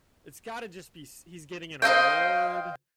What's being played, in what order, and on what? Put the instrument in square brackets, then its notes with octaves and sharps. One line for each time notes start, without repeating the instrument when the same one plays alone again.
[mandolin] C5 D#5 F5 G5